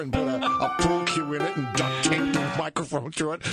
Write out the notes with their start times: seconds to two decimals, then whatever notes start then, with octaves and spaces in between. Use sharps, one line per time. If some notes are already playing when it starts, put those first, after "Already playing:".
0.13 C4
0.46 D6
0.64 F#5
0.79 F3
1.10 E6
1.40 G4
1.75 C3
2.05 D#3
2.18 C#4
2.35 B1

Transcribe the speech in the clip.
and put a, a pool cue in it and duct taped the microphone to it